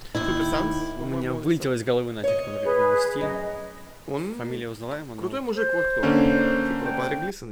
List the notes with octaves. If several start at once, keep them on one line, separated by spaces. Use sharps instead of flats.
D#2 D#3 E4
C#5 D#5
G#4 B4
F#2 D#5
C5
D3 A#3 C#4
G5